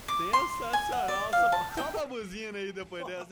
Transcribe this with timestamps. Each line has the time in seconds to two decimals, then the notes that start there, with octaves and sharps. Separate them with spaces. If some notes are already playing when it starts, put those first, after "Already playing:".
0.08 D6
0.33 C6
0.73 G#5
0.92 F#5
1.08 D5
1.33 F5
1.52 A5
1.77 G5